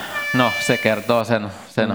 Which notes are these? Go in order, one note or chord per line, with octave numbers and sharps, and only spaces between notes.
D5